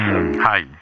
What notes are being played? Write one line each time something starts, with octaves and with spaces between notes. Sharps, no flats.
A3 D4 D#4 F4 G#4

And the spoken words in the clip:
うんはい。